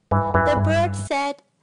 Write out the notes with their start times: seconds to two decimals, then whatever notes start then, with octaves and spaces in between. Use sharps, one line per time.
0.11 G2 E3
0.34 F#2 E3
0.57 G2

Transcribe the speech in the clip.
The bird said,